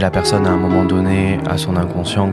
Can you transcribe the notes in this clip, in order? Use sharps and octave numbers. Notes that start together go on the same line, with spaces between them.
D#2
G#4
F#4
C#3
E4
C#3 E4
D#2
D#3
A1
G#2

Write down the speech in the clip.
la personne à un moment donné a son inconscient